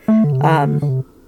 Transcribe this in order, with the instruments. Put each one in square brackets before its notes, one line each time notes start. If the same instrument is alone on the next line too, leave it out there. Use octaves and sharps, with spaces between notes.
[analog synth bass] A3
D3
C3
D3
D3
C3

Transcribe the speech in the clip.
Um,